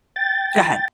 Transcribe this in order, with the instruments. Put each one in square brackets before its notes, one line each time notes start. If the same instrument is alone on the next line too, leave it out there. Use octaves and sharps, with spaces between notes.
[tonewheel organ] G5 A6